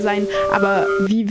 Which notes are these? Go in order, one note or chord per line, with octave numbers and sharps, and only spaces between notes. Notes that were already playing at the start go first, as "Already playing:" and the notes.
Already playing: G4 D5
D5 D6
F6
D#6
G4
F6
D#6